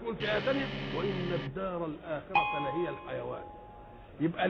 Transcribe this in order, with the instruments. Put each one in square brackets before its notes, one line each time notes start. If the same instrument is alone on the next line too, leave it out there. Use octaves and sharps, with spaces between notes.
[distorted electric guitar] C#2 G3
[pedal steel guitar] G#5 C6 C#6